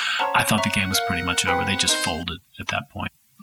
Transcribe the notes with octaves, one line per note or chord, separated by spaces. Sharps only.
C#4 C5 C#5 F#5 A5 A#5
E5 F#5 A#5 C#6
A#4 F5 F6
B3 C4 G4 G#4 B4
D#4 A#4 C5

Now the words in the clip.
I thought the game was pretty much over. They just folded at that point